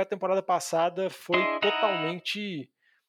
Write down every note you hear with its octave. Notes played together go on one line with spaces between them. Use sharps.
D4 E4 G#4 D#5 C6
D#4 E4 D#5 F#5 A#5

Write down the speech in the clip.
a temporada passada foi totalmente